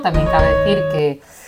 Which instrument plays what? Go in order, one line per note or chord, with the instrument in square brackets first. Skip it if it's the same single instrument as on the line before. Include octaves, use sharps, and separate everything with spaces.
[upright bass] E3 [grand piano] D#5
[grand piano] C#5
[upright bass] D#3 [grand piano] C#5